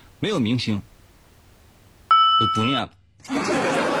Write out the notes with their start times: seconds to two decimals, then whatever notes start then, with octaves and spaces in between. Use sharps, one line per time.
2.11 E6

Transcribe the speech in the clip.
没有明星，我不念了。